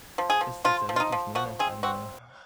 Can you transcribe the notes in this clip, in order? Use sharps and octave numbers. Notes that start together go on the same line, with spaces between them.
F3
G#4
F3
F3 F4
F3
F4
D#4
F3
F3 F#4
C4 G#4
C4 F#4